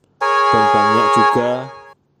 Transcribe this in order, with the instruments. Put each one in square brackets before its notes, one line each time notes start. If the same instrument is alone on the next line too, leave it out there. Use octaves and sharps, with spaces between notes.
[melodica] G#4 A#4 C#5 G#5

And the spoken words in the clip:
dan banyak juga,